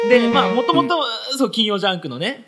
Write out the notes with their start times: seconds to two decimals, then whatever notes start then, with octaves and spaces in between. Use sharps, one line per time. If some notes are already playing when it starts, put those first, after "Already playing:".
Already playing: A#4
0.13 A#3
0.33 F#3